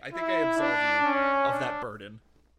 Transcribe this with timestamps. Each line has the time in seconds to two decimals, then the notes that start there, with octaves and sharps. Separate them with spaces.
0.13 E4
0.58 D4
1.04 C#4
1.48 D4